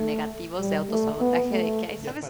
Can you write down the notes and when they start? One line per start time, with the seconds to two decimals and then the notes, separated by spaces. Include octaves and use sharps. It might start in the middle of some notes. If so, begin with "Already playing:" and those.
Already playing: A3
0.60 G3
0.90 A3
1.20 B3
1.51 A3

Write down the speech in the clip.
negativos de autosabotaje de que, ay, ¿sabes